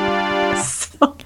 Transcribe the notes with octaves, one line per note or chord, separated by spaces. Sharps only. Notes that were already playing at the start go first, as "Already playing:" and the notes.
Already playing: G3 D4 F4 D5